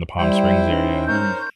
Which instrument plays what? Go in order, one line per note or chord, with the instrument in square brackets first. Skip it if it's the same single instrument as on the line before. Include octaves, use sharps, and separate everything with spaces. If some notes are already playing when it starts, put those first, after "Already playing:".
[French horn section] G3 [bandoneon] E4 C5 G5
[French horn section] C#4 D#4
[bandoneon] A#4 C5 C#5 [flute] G6